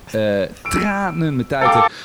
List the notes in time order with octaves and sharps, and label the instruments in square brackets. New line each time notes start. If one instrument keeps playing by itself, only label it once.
[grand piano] E6 D7
[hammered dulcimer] A4 D6 [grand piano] A#4 F5 G5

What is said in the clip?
Eh, tranen met tuiten.